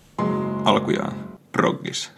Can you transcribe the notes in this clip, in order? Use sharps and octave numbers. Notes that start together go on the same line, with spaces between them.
F#1 F#3 G#3 C6